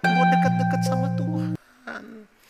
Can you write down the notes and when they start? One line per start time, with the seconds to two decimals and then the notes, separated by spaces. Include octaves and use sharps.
0.04 F3 G5
0.45 A#2
0.86 C5
1.27 D#4